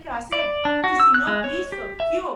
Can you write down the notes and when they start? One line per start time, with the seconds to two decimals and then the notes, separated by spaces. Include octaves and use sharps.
0.32 D5
0.65 D4
0.84 F#4
1.00 E6
1.14 F#6
1.27 G#3
1.44 C#5
1.72 G4
2.00 E5